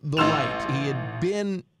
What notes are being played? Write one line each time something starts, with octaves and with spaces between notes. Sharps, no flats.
A1 D#4 C6 E6 E7 F7